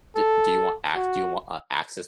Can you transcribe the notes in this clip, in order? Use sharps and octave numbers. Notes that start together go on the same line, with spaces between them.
A4
F#4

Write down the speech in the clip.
D- do you want act? Do you want uh, access?